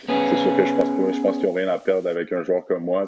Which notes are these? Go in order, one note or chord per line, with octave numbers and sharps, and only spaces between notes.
B3 C#4 G#4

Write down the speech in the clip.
c'est sûr que je pense pas. Je pense qu'ils n'ont rien à perdre avec un joueur comme moi.